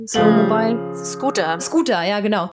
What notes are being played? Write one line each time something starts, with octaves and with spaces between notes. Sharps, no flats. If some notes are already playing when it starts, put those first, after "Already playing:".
C#3 F3 F5 F#7